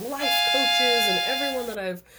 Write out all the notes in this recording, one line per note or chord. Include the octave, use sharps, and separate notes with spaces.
F5 G#5